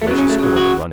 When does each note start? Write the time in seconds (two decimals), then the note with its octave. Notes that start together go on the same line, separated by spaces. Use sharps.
0.02 A3
0.07 F#3 B3
0.11 C#3
0.19 C#4
0.29 A3
0.39 C#3 F#3
0.56 F#4